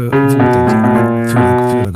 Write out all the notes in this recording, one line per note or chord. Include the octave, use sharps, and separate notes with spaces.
C#3
B2
A2
B2
A#2
B2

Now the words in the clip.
volt egy, főleg, főleg